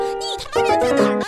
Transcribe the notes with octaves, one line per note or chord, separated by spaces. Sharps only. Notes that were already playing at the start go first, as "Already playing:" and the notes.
Already playing: G4 A#4
G4 A#4
E4 G#4
B3
C#4
G#3 B3